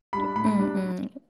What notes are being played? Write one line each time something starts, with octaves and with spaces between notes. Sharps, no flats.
G3 D4 B5
A2 B5
G3 D4